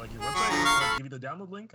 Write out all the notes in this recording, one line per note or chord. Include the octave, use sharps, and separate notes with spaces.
G#4
F#3 C#6
D3 F3 A#5
F5 C#6
A4 B5